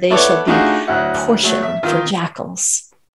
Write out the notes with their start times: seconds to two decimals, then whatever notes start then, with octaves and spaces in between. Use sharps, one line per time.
0.10 B3 E4 A4 C#5 D5
0.47 A3 D4 D#4 F4 F#4 G#4
0.87 D2 F#3 E4 F#5
1.43 F#3 A3
1.62 E5
1.83 D#3 F4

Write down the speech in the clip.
They shall be portion for jackals.